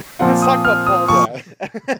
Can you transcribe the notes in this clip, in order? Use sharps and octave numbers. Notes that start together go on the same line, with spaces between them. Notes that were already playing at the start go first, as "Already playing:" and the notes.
A#2 F3 C4 F4 F#5
D#6
F6
D#6
A#2 F3 C#6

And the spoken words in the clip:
Let's talk about Pulse. Yeah.